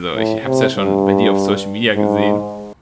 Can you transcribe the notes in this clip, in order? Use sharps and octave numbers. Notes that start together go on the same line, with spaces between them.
A2
C3
G2
G#2